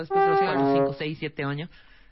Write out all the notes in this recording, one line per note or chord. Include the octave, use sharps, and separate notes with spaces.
G4
C#3